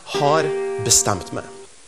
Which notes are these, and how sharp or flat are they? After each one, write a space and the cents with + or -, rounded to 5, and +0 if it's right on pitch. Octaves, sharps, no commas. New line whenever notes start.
A#3 +0 G4 +0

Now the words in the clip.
har bestemt meg.